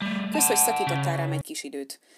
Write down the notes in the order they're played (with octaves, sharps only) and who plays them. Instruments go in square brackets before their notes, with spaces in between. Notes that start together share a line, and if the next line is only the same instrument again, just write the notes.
[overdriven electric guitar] G3 A3
F#5 A5
C#3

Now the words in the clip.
Kösz, hogy szakítottál rám egy kis időt.